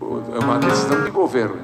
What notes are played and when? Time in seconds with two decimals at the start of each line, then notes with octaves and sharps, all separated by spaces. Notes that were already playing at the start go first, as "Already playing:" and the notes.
0.11 A#2
0.40 A#2 C#3
0.62 F3
0.69 F#3 G#3
0.92 A#3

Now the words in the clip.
é uma decisão de governo.